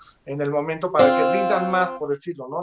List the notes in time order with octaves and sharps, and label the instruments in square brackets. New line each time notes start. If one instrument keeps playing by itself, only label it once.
[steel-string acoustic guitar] C4 F4 [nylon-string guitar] C5 [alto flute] F5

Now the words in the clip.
en el momento para que rindan más, por decirlo, ¿no?